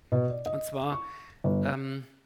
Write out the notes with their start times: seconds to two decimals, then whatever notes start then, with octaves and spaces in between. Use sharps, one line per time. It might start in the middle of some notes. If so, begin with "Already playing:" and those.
0.12 B2
0.30 D5
0.46 D#5
0.92 C#6
1.44 G1